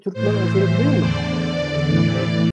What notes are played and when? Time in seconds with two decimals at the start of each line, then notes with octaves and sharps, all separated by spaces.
0.13 A2 E3 C5
0.57 C5
1.00 E2 D3 D5
1.86 A2 E3